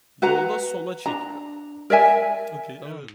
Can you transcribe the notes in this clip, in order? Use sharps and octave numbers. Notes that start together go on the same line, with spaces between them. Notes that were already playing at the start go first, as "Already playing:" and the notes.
F#4 B4 F#5 A#5
D4 A#5
A#4 D5 E5 G#5